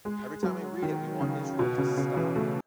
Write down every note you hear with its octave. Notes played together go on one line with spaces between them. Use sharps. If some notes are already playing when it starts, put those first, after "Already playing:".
G#3
F#3
D#3
C#3
B2
C#3
C#3
E3
A3